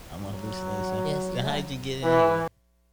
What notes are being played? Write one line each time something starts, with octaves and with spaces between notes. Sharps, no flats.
F#3
E3